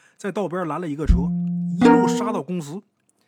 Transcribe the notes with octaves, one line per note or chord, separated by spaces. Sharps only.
F3
B3 A#4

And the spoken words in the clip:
在道边拦了一个车，一路杀到公司。